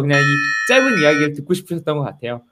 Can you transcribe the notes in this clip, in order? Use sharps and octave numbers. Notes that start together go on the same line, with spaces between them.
E6 A6 A#6 D#7
A#6
F#6 D#7
C#7 D7